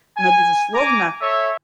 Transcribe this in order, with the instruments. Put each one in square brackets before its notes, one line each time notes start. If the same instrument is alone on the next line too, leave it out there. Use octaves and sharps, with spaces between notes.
[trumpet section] G#5
G#5 A#5 D6
A4 C#5 E5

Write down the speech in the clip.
но, безусловно,